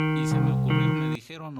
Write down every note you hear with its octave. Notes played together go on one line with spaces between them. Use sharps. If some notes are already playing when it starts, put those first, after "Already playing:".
Already playing: D#3
C2
D#3